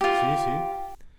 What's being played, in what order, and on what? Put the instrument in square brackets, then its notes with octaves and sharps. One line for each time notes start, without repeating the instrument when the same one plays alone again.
[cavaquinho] F4 G4